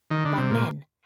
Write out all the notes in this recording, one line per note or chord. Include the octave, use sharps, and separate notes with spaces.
D#3
D3
C3
A#2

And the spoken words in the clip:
by men,